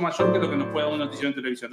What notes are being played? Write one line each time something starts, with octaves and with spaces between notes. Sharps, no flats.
A2 F#3 C5 D5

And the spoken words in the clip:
mayor que lo que nos puede dar una noticia en televisión.